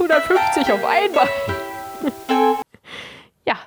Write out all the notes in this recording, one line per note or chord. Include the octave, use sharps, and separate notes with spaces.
E4 E5
F5 G5 A5 A#5
A#3 G4
C#5 E5 B5
E4 G4
C4 A4 G5 G#5